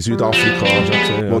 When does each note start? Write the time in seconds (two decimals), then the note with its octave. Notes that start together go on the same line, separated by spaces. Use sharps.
0.11 G3
0.32 F3 C4
0.38 B3
0.52 F3
0.66 C4
0.73 G3
0.93 G#3 B3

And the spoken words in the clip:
Südafrika, gesehen, wo ja.